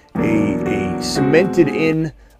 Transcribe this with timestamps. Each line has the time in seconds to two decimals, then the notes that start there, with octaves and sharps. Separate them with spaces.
0.15 E2 B2 F#3 A#3 D4
0.66 F#4
1.15 B2 G#3 C4 F#4
1.66 G#4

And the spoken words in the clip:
a a cemented in,